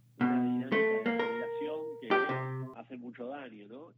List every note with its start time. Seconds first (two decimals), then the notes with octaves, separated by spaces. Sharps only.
0.21 B2
0.72 A3
1.06 A#3
1.19 A#4
2.11 G4
2.29 C3